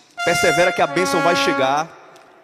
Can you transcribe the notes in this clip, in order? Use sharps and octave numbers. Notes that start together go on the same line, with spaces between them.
F5
C#4